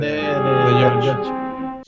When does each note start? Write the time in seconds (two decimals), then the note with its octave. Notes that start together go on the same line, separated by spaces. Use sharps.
0.22 G3 G#4
1.22 C4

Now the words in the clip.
de- de, de, Judge. Judge.